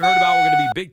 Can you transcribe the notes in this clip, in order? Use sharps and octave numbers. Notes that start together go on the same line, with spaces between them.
F#5